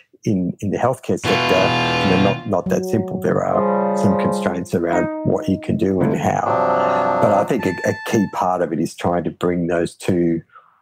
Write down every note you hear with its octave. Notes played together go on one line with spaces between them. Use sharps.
B2 E3 F4
F#3
C#3 F3 G3
D#4
F#1 D3
G2 C3 F3 F#3 D4
A5